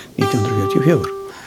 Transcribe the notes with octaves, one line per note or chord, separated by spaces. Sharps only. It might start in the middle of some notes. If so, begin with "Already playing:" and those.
G4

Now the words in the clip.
1944